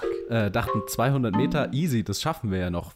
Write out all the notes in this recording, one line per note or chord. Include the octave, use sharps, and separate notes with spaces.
F4 G4 A4 A#4 C#5
G4 C5 C6 C#6
F3 B3 D4 A5